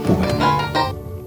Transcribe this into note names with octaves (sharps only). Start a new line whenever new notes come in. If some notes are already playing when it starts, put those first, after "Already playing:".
D5
A#3 F4 B4 G#5
A#4
G4 C5 A#5